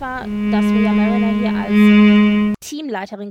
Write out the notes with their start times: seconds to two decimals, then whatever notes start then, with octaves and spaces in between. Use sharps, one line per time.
0.22 G#3
1.67 G#3